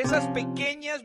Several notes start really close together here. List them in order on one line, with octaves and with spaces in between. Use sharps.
C3 C#4 F3